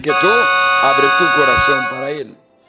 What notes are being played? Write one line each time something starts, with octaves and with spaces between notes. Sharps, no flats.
C#5 F#5 D#6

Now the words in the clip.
que tu abres tu coração para Ele.